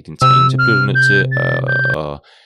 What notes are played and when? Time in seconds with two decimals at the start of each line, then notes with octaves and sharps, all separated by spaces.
0.21 C3 E6
0.59 F6
0.95 G6
1.32 A6
1.68 G6